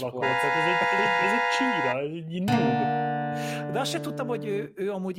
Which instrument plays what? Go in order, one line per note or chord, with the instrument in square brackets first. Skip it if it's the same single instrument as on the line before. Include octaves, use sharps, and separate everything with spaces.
[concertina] B4 F5 G#5 A#5
[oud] D3 A#3